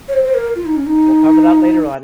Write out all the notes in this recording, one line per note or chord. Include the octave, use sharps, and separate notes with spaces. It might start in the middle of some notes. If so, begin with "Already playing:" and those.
C#5
C5
C5
A#4
F4
D#4
C#4
D#4